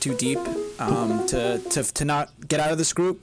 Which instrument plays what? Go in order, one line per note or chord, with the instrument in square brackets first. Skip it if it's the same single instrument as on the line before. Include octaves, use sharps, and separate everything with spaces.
[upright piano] B4
A#4
F4
E4
G#4
G4
E4
F4
F#4
F4
G4
F#4
F4